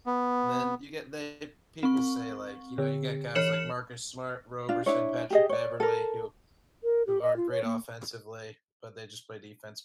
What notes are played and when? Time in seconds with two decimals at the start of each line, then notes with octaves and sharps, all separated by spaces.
0.06 B3
1.83 C4 C#6
2.78 D3
3.35 E3 C#5 F6 C#7 E7 F#7
4.69 D4 F4
4.86 D4 E4 C#5
5.30 G4 G#4 D#5
5.49 C#5 D5
5.80 A4 A#4
6.83 A#4
7.07 G4
7.22 D#5
7.36 F4
7.51 C#5
7.64 A#3